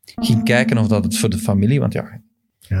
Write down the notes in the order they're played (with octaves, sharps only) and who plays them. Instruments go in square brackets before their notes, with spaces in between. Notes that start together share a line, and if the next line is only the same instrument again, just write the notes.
[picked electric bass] A3 A#3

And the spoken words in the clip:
Ging kijken of dat het voor de familie, want ja, Ja.